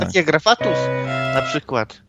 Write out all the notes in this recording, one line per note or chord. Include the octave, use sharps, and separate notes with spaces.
C3 B4 C#5 D#5
E5 F5